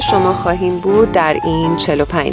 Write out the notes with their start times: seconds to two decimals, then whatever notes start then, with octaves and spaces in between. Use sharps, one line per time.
0.01 G#5
0.08 A#2 F#3 G5 A5
0.87 D3 F3 G#3
1.32 G#5
1.42 A5
1.53 A#5
1.63 D3 G3 A5 B5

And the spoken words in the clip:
شما خواهیم بود در این 45